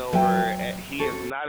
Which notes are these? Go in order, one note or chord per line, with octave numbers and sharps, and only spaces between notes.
F#3 B4 E5 G5
C4 F#4 A4 C5
C#4